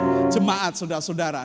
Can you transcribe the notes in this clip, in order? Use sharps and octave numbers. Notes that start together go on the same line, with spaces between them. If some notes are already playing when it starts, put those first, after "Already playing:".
Already playing: F#2 C3 F#3 C#4 F4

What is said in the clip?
jemaat saudara-saudara.